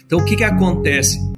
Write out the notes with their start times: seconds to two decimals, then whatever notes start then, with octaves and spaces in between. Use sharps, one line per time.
0.17 G1 G#4
0.51 F#2 C#3
0.85 G1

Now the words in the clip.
Então, o que, que acontece?